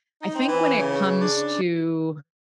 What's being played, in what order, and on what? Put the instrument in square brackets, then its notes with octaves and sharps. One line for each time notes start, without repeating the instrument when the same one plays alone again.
[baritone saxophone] D#4
C4
E3
C#3
D4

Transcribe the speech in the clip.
I think when it comes to